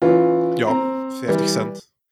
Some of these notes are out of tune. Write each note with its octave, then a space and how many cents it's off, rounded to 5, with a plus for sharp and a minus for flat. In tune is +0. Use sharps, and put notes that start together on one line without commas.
E3 +0 C#4 +0 F4 +10
C4 +10 A#5 +0
E3 -25 G3 +0